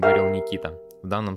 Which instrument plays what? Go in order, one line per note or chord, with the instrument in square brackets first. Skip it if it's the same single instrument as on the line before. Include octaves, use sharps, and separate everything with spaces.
[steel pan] G4 A#4 E5 F5